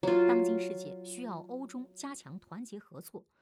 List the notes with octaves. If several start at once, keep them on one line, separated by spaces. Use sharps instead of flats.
F#3 F4